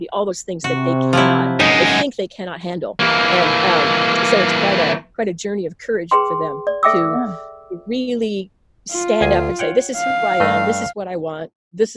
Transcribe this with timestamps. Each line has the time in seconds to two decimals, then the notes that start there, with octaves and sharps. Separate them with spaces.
0.64 C3 F#4
1.13 F3 F#3 E4
1.60 F#2 G#3 D#4
3.00 E3 A#3
6.11 G#4 B4 G5 C6
6.67 D5
6.83 A4 E5 G5 D6 E6
8.91 F4
9.21 D2 G#4 G#5
9.59 C#5 F#5 G5
9.97 F5
10.40 G2 A3 D#5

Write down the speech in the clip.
be all those things that they cannot they think they cannot handle and um, so it's quite a quite a journey of courage for them to yeah. really stand up and say this is who i am this is what i want this